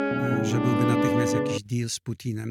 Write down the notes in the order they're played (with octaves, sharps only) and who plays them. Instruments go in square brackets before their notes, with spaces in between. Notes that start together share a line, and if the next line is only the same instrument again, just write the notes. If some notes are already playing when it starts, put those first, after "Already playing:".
Already playing: [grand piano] G#3 [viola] C#4
[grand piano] B1
A2
[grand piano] G#3 [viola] D4
[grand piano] B3
B3
B3
C#3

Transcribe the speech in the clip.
że byłby natychmiast jakiś deal z Putinem.